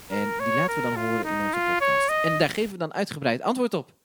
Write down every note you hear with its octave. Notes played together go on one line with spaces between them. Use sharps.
A#4
C#5
A#4
F4
D#4
F4
C#5
D#5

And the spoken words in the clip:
En die laten we dan horen in onze podcast. En daar geven we dan uitgebreid antwoord op.